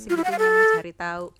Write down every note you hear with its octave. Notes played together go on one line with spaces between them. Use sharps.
F4
E4
F#5
F5
A4